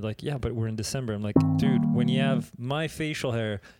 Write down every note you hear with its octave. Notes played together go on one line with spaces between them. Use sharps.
G2 D#3 C4
D#3 G3 A#3